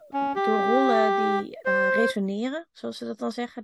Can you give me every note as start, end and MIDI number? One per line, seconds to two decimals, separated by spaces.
0.13 0.33 61
0.36 1.39 67
1.65 2.09 72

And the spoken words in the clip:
door rollen die uh, resoneren, zoals ze dat dan zeggen.